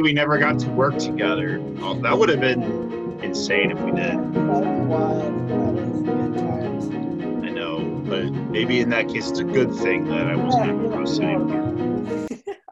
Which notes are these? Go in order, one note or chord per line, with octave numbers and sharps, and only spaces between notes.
D#3
G#3 B3
B2
A#3 D#4
F#3
B3 D#4 A#4
D#3
A#3 D#4 G#4 B4
C#3
F#3 C#4 G#4
G#3
C#4 F4
B2
G#3 B3 D#4 F#4
A#3
D#4 F#4 B4
F3
A#3 F4 G#4 B4
A#3
F4 A#4
F#3
C#4 F4
G#3
D#4 G#4 B4
F#3
A#3 C#4
F#3
B3 D#4
D#3
F#3 A#3 D#4 A#4
G#3
C#4 F#4
B2
G#3 D#4 A#4
F3
A#3 F4
B2
G#3 B3 D#4 A#4
A#2
F3 B3
D#3
F#3 B3 F4 A#4
A#2
F3 B3 F#4
A#2
G#3 C#4 F4
D#3
A#3 C#4 F#4
F3
B3 D#4 G#4
A#3
F4 B4
D#3
F#3 A#3 F4 G#4
C#3
G#3 C#4 F4
C#3
F#3 A#3
F3
B3 D#4
A#3
C#4 F4
A#3
C#4
F4
F3
G#3 C#4
A#3
C#4 F4 A#4
D#3
A#3 C#4
C#3
F#3 B3
C#3
G#3 D#4
A#3
C#4 F4
D#3
F#3 C#4
A#3
D#4 F#4
A#2
F3 B3
G#3
D#4 A#4